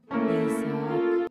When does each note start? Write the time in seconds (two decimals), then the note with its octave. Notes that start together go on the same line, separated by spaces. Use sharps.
0.11 A3 A#3 C#4 E4
0.86 F4 A4